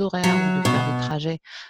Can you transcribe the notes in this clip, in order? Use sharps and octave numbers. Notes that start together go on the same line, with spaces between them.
F#3
B2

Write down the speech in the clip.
horaires ou de faire des trajets